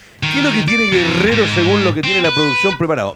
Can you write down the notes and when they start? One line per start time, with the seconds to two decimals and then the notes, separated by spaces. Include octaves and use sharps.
0.23 D#3
0.68 D5
0.92 F2
1.32 G#2
2.04 C4
2.25 B4